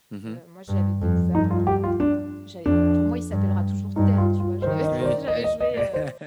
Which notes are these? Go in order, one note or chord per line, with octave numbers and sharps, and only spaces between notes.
G2
F2
G2 D#4
F4
G4
F4
D4
F2 D4
G2
G2 D#4
F4
F4
D#3 C5
D#5
C5
D5
D#5
D#5
D#5
D5
C5